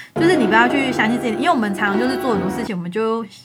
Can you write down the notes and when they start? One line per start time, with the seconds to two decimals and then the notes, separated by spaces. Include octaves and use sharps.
0.16 D2 D3 F3 G#3 F4
0.25 F#4
0.33 D#4 F4
0.43 E4 F#4
0.70 F4 G4
1.79 F#4
1.87 G4
1.94 E4 F#4
2.33 D#2 C#3 E3 G3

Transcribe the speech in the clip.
就是你不要去相信自己，因为我们常常就是做很多事情，我们就